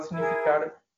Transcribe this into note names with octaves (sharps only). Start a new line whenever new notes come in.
E4 G#4 A#4